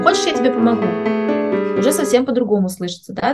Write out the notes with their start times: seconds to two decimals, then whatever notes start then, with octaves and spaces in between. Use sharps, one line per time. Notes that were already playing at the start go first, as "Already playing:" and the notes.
Already playing: B3 D#4 G#4
0.12 G4
0.34 B3
0.58 A2
0.82 A3
1.06 A3
1.29 D4
1.52 G3
1.76 G3